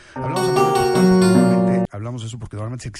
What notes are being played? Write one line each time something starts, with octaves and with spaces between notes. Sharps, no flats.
C3
F#4
A#3 G4
F#4
F#3 F#4
F4
A#2